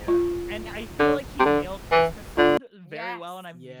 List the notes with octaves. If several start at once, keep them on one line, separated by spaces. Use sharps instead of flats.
F4
D3
C3
D3
E3
D3 F4